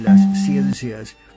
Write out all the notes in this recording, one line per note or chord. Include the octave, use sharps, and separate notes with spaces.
G3